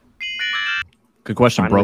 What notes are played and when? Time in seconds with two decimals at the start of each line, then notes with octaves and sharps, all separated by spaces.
0.21 C7 D#7 F#7
0.39 F#6 A6 A#6 D7 F#7
0.53 D6 E6 G#6 A6
0.66 F6 G6 E7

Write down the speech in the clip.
Good question, Finally, bro.